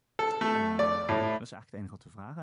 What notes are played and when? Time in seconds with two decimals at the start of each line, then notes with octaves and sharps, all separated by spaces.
0.19 A4
0.41 A3
0.79 D5
1.09 A2